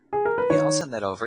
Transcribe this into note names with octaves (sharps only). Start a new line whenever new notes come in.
G#4
A#4
B4
D#3 C#5